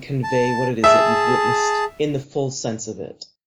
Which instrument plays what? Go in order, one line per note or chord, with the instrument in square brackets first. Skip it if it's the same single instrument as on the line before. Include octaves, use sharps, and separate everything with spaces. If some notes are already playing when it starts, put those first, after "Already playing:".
[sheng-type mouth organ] A5
[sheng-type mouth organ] G#4 A5 [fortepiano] E5